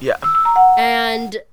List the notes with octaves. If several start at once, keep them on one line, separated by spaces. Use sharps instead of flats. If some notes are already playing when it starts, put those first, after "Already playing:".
E6
E6
A#5
F#5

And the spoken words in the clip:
Yeah. And